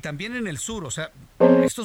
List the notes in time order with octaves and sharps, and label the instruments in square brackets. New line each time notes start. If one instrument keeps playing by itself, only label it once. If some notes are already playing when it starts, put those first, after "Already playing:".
[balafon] F3 B3 C4 [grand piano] G#4 C5 C#5